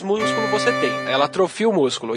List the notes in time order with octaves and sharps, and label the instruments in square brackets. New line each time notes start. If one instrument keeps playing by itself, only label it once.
[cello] C3 D5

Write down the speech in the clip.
músculo você tem. Ela atrofia o músculo.